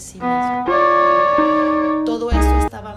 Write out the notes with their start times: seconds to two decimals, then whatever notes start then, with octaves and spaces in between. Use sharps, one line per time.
0.21 B3
0.68 F4 C#5 D5
1.38 D#4
2.32 C2 D#4 G#4